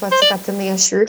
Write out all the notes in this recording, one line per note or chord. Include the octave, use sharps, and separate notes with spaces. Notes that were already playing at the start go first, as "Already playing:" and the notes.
C5
D5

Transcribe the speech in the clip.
pode citar também a Shirley